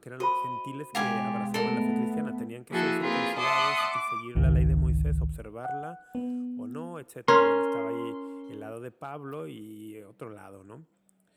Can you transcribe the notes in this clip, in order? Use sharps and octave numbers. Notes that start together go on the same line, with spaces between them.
F#4 C5 D#5 B5
B2 G#3 F4 G4 G#5
A3 B3 A4 A#4
F3 A#3 E4 F#4 G#4 A4
A#3 C4 F4 G#4 A#4 B4
D5 E5 F#5 A5 C6 D#6
D6
G#1 C#2 D#3
F#5
B3
C#4 A#4 C6